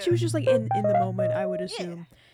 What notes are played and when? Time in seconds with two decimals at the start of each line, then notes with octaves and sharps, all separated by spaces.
0.11 A#2
0.30 A#2
0.47 A#2 C5
0.65 A#2
0.71 G5
0.84 A#2 D#5
0.94 F5
1.01 A#2
1.19 A#2 D#5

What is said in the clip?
She was just like in in the moment, I would assume. Yeah.